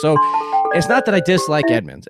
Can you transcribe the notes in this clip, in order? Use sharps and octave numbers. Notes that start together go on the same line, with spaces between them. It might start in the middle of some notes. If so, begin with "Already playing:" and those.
Already playing: A4
D4 C6
A5
A4
G5
A4
D5
C5 D5
C5
G4
E4 E5